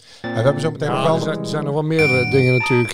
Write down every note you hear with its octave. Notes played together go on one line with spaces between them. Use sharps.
A#2 C4 A6
E3 G3 G#3
G#1 G2 F#5 D7
A5 A#5 D#6